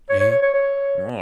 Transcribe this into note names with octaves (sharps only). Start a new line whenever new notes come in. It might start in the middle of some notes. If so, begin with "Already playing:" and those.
C#5
C#5
C#5
C#5
C#5